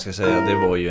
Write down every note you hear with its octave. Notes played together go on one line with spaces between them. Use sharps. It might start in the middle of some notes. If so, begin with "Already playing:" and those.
A1 E4 A#4 C#5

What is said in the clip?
ska säga, det var ju